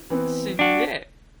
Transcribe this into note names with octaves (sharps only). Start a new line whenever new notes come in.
E3 B3 C4
D4 F#4 G5 A5